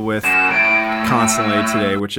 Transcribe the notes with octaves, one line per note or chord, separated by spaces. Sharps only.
F#2 E7
A2 D7
E6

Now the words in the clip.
with constantly today, which